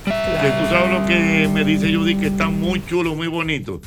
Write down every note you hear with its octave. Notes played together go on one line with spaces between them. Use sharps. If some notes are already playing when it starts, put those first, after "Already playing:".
G3 E5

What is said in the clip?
Claro. Que tú sabes lo que me dice Judith, que está muy chulo, muy bonito.